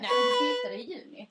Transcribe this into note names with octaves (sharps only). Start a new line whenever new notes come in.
B4 C#6
C#6
B5